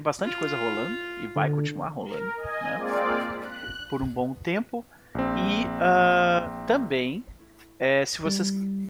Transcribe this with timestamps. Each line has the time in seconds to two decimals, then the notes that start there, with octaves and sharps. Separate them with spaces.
0.23 F4
1.36 D3
2.06 A#4
2.37 D#5 G#5
2.73 G#3 A#3 C4 F4 D5
3.41 F#6
5.15 A#1 C4
8.26 G3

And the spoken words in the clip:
bastante coisa rolando, e vai continuar rolando, né? Por um bom tempo. E uh, também, é, se vocês